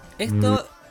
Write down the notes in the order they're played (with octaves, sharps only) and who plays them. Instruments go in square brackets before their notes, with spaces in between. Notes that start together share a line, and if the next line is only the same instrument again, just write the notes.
[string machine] G#2